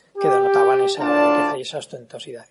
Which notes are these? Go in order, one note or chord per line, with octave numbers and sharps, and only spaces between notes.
G4
D2 A2 D4 F4 D5 A5